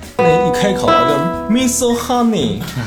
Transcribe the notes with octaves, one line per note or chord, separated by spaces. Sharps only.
B3
E4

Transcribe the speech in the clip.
那一开口啊就 Me so honey,